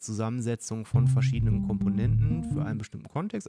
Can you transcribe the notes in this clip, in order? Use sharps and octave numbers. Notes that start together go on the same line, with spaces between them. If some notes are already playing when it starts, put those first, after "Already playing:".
C3
D1
G3
G3
D1
A#3
D3